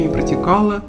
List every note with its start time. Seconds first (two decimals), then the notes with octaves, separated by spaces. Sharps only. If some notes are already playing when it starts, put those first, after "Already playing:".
Already playing: C#2 C#3 E3
0.15 F#4